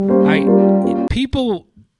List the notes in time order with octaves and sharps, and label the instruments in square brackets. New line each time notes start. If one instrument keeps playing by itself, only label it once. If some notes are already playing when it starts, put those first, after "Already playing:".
Already playing: [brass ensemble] G3
[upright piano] A#3 C#4 G4 C5
[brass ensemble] G3 [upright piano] A#3 F4 A#4
[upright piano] A#3 C#4 F4